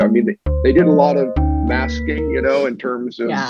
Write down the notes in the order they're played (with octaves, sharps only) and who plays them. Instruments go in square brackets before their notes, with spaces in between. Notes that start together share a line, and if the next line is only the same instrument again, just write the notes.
[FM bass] G#3
[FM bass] D2 [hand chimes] C5
[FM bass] F3 [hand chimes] C5 D#5
[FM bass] D2 [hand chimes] C#4 D#4 G5
[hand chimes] A#3 B4 B6
A#4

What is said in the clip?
I mean, they, they did a lot of masking, you know, in terms of Yeah.